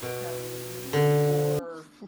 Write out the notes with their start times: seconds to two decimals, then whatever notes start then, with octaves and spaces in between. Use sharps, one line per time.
0.02 B2
0.93 D3